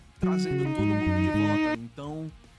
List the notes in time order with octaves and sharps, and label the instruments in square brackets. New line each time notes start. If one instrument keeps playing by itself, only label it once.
[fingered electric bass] F#3 [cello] F#4
[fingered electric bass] C#3
[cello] D#4
[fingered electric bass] G#2
F#2
G#2